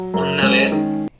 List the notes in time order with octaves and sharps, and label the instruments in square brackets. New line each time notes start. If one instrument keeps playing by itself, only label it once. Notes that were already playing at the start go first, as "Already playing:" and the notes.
Already playing: [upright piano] F#3
F#2
[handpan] G#3 [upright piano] C#4
[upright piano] D#3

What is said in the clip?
una vez